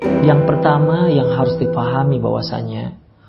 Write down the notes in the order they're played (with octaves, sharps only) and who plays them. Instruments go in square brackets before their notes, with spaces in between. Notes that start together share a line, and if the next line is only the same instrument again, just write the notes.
[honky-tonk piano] F2 G3 C4 [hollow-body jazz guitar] E3 A#4 [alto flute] B4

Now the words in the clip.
yang pertama yang harus dipahami bahwasanya